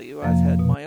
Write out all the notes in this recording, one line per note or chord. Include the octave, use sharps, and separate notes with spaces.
F2 C3 F3 A#3
B2